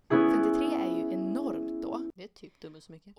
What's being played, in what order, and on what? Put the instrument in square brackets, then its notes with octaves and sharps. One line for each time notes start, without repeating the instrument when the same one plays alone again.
[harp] B3 C#4 E4 G#4